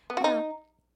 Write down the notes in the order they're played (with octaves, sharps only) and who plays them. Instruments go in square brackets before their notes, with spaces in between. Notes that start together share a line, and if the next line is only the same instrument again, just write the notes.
[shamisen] B3
F#4
D#4